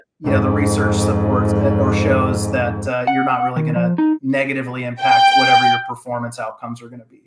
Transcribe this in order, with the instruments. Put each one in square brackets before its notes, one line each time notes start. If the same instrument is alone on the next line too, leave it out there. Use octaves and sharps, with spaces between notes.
[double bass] F2 G#2
[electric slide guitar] F#5
D#3
F3
D#4
[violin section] G5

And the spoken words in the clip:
you know, the research supports uh, or shows that uh, you're not really going to negatively impact whatever your performance outcomes are going to be.